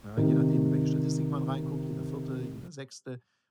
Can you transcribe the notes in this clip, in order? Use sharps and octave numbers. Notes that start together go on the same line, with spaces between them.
C3 D#3